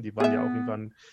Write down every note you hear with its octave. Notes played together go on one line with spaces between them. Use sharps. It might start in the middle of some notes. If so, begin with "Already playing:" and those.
B3 G#4 E5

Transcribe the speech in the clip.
Die waren ja auch irgendwann